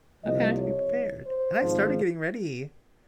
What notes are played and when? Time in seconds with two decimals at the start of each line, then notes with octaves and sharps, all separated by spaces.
0.24 C2 C3 F3 D#5
0.58 C#5
1.28 C5
1.62 G#1 G#2 F3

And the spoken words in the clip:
I Okay. like to be prepared. And I started getting ready